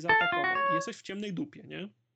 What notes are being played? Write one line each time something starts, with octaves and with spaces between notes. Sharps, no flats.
A4
F5
F4
F#4
C#5